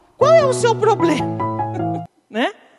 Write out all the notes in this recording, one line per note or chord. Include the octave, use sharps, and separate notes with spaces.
B2 E5
B2
B2
B2
E3 B5
A2 G#5
A2 B5
A2 G#5
E3 F5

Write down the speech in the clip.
qual é o seu problema? né?